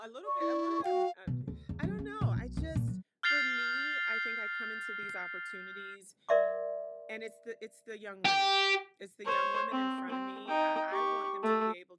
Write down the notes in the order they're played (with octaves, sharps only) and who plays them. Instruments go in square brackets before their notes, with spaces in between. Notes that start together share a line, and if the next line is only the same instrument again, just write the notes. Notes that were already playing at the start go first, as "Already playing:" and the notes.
[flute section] D5 C#6
[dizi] E4
[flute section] F#4 G5 [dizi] F5
[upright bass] B2
D2
E2
F#2
C#4
A#2
B1
D2
A#2
F#3
[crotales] F6 G6 A6 C7 F7 G7
[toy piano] A#4 D5 E5 C6 D6
[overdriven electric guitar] G4
[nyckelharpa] C5 C#5
C4
C4
D#4 G5
G4 C#6
A3 A4